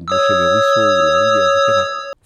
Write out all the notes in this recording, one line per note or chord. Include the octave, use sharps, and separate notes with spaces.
C#5 D#6 E6